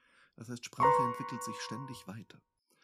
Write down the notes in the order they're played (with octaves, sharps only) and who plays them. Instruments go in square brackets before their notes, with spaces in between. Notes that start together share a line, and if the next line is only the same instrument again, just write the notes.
[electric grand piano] B4 A#5 C6 C#6